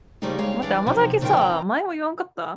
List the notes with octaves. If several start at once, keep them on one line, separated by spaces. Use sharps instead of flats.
C#3 F3 G3 A3 A#3 D#4
G3 G#3 C#5 F5
E3 D4 F5
C3 F3 F#3 D#4
F2 C#3 F3 D#4 A#4 G5
C4 A#5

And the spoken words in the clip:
待って、甘酒さ、前も言わんかった？